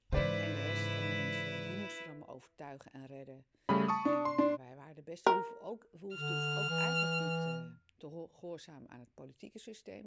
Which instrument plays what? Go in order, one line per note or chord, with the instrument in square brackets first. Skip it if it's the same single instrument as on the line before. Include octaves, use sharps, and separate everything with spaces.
[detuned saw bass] G#2 [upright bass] C#3 E3 [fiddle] E4 B4 [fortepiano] C5 D5
[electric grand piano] C#3 G3 A3 [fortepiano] B5
[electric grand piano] A5 C#6 D#6
[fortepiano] D4
[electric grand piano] C6
[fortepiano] D4
[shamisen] A#4
[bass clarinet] D3 [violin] F6
[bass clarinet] E3